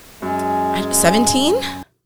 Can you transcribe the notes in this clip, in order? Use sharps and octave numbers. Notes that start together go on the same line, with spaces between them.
F#2 G#3 G#5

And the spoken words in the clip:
17